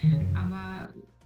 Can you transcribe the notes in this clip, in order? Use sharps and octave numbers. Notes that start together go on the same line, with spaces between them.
D#3
C#3
F#2